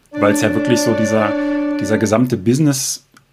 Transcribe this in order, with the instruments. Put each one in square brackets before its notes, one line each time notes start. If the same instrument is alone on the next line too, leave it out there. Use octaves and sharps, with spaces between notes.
[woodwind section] D4 [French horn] C#5 [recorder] D5